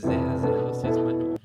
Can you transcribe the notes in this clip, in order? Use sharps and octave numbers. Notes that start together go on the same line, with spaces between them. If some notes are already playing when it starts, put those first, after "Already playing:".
F1 F2 C3 E3
B2 B3 D4 A4
B2 B3 E4 A4